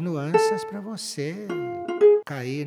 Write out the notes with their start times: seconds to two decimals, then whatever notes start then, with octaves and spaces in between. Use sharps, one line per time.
0.34 A4
1.49 F4
1.88 F4
2.01 G#4